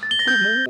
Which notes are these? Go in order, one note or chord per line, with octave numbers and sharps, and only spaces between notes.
A6
G7
A#6
G6